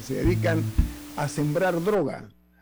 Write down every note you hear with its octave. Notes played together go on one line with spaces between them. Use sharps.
A2
D4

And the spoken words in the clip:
se dedican a sembrar droga